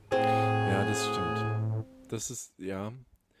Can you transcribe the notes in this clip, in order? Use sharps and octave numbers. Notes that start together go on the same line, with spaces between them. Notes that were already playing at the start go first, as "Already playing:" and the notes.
A2 C4 F#4 G#4